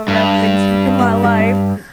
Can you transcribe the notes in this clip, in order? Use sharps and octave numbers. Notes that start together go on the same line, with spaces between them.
G2